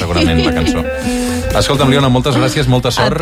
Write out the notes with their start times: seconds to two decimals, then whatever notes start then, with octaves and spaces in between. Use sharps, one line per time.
0.18 C4
0.26 B3
0.46 B3
0.65 B3
0.85 C4
1.04 B3
1.43 C4
1.82 B3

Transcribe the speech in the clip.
segurament, la cançó. Escolta'm, Liona, moltes gràcies, molta sort.